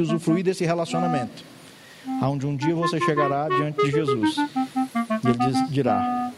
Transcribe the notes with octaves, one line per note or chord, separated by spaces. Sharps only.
A3
A3
B3
C4
D4
F4
F4
F4
F#4
F#4
G#4
A4
G#4
D#4
D4
C4
C4
A#3
A3
A#3
B3
C4
B3